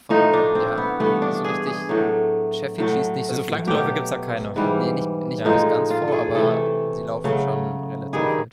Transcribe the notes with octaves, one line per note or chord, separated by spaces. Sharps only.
A2 F3 A3 D#4
D4
C4
B3
G2 E3 A3 B3
D4
G#4
G#4
A2 F#3 A3
A2 F#3 A3
B2 F#3 A3 G4
G#2 E3 G3
A2 F3 G#3 D#4
F4
G#4 A4
C3 E3 A3 A4
C#3 F#3 A3
G2 D#3 G3 G#4